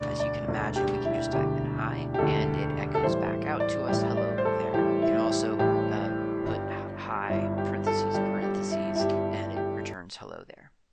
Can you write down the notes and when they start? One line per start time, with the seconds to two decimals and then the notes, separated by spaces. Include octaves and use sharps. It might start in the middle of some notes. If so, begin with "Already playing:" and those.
Already playing: E1 D2 D3 D5
0.20 D5
0.48 E1 D2 D3
0.76 G4
1.05 E4
1.33 E1 D2 D3 G4
2.14 G4
2.18 E1 D2 D3 A4
2.95 A4
3.03 A1 A2 E3 G3 C5
3.60 D5
3.88 A1 A2 E3 G3 G4
4.17 D5
4.38 C5
4.45 A4
4.73 A1 A2 E3 G3 G4
5.02 E4
5.30 G4
5.59 A1 A2 E3 G3 G4
6.45 G1 G2 G3
7.29 G1 G2 G3 E4
7.58 G4
7.87 A4
8.14 G1 G2 G3 G4
8.42 G4
8.71 E4
8.96 E4
8.99 G1 G2 G3 G4
9.56 G4